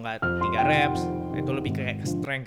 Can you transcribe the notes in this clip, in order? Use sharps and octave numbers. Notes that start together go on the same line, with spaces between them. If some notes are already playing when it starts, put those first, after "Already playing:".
F2 F6
C6
C3 D#3 G5
F#5
F2
C3 D#3
G#1
D3 F3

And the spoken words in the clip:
enggak 3 reps. Nah, itu lebih kayak ke strength